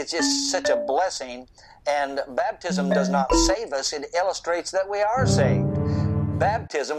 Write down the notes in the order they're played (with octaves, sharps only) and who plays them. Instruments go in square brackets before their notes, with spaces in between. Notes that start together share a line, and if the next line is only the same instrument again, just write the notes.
[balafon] C#4
D5
[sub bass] F#3
[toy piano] D#5 E5
[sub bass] E1 [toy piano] E4 B4 B5
[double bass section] G#1 D#2 G#2 C#3 G3
F2 G#2 D3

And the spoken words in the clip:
it's just such a blessing, and baptism does not save us, it illustrates that we are saved. Baptism,